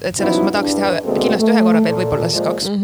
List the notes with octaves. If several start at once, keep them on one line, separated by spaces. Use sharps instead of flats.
F3 B3 C#4 D#4 E4 F#4
E2 G2 D4
D2 B2 G#3 A#3 C4 A4
A3
A#2 A4
A#2 F3 G#3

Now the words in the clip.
et selles suhtes ma tahaks teha kindlasti ühe korra veel, võib-olla siis kaks mm.